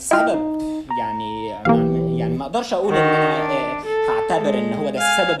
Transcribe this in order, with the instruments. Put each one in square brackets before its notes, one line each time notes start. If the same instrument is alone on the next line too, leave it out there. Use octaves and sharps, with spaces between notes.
[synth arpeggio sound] E4 F4 [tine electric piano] D#5 G5 F6
[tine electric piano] D#4
A#5
[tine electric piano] B1 E3 G4 [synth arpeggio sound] A#3 F5
[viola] D#3 F#4
D4
A4
G#3
F5 G#5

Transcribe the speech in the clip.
سبب يعني يعني ما أقدرش أقول إن أنا هعتبر إن هو ده السبب